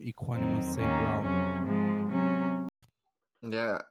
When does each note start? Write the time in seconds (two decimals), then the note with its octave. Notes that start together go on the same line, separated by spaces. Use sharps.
0.33 F2 D#3 F#3 C4
0.76 D#2 D#3 A#3 C#4
1.20 F2 C3 F#3 C#4
1.64 G#2 F3 G#3
2.08 C3 F#3 C#4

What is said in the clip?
Equanimus St. Brown? Ja,